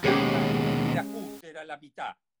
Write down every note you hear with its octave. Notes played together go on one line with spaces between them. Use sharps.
D#2 B2 G#3 C#4 G4